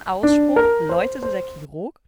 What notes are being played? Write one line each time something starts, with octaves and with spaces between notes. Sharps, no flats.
D4
A#4
C5
C5